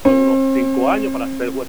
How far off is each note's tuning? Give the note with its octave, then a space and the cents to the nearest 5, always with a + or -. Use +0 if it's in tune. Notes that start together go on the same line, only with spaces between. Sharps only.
C4 +40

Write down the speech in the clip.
pues unos cinco años, para ser juez